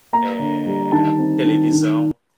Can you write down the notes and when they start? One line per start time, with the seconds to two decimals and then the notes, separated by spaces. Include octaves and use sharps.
0.13 A#3 A#5
0.39 D3
0.66 G3
0.92 D#3 A5
1.19 C4
1.45 D#3
1.72 D#3